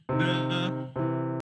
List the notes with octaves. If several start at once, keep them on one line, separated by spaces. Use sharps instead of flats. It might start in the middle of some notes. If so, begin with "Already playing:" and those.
C3 D#3
C3 E3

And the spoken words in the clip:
the